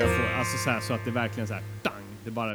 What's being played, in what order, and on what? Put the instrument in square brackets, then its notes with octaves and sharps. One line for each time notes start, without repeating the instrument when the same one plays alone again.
[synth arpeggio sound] E2 A#4 [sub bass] G#2 [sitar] F3 A#3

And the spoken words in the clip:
jag får, alltså så, här, så att det verkligen så här, dang, det bara